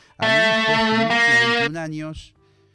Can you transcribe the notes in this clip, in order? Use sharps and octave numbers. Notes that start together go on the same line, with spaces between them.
A3
A#3